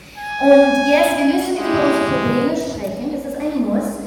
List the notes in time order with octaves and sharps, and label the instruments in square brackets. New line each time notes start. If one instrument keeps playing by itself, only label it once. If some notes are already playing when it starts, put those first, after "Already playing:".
[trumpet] G#5
[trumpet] G#3 [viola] E4 G4